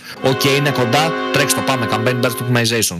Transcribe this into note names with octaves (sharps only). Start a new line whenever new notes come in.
G#3 C4 F#4 C5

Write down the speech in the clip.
OK, okay, είναι κοντά. Τρέξτε το, πάμε. Campaign budget optimization.